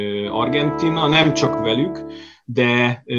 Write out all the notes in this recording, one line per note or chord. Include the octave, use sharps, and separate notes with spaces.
D2 D3 E4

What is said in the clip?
Argentina, nem csak velük, de